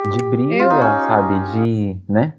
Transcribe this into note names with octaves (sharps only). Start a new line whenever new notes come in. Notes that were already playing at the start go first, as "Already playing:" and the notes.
Already playing: G4
F4
D#4
C#4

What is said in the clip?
De Eu, brisa, hein? sabe? De, né?